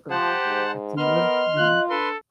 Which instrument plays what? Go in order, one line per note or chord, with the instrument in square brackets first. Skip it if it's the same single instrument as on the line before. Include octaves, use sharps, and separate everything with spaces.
[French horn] F3 [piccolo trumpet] G4 [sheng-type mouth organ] C5 F#5 A5
[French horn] G#2
[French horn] B3 [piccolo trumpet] A#4 [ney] D#5 [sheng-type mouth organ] C6 F6
[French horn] F4 [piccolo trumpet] F#6
[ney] D4 [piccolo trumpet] A4 [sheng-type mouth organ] B4 C6